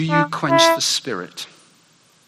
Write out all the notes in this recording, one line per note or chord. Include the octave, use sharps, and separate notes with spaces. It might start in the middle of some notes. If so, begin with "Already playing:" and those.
D4
E4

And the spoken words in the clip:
you quench the Spirit?